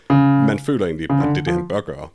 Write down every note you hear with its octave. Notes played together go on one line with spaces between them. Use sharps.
C#3
C#3
D3
F3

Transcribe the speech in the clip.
man føler egentlig, at det er det, han bør gøre.